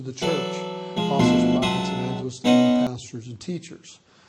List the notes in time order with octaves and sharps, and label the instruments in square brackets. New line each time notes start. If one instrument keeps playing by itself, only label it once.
[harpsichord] E3 F#3 A4 D5
F3 G#3
D2 B2 E3 F3 D4 C6
C#2 F#3 E5 A5 C6 D#6
B3 C#4 D#4 C5 D#5 F#5